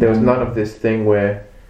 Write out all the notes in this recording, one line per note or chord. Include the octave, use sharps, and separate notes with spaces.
G2
A2
A2
B2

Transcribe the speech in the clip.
There was none of this thing where